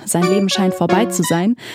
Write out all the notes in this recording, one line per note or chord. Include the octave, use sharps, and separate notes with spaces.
F#4 D5 D7
F#4 C#5
F#3 F4 C#5
B5 A#6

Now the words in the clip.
Sein Leben scheint vorbei zu sein,